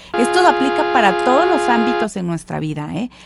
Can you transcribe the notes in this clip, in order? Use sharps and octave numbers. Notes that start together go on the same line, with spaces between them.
F4 G#4